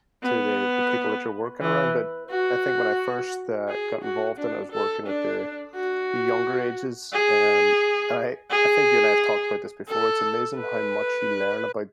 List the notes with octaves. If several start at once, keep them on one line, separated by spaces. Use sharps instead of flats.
B3
E3
F#4
G#4
F#4
D4
A4
D4
F#4
G#4
G#4
A4
B4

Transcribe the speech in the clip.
to the the people that you're working around. But I think when I first uh, got involved in it, I was working at the the younger ages. Um, and I, I think you and I have talked about this before. It's amazing how much you learn about